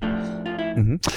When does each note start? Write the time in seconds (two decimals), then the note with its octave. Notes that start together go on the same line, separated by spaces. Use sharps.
0.02 A2 F3 A3 D4
0.46 F4
0.59 E4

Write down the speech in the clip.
Mhm.